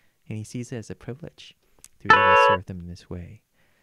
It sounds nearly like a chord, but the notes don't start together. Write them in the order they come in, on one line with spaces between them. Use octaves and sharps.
A4 B4 C#5